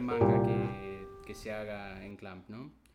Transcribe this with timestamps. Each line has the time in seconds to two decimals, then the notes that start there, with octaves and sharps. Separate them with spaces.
0.11 A#4
0.21 C2 A#2 G4